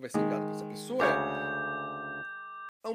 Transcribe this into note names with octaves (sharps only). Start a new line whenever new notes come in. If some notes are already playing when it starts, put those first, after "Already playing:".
D#3 G#3
D2 C#3 C#5 D6 G6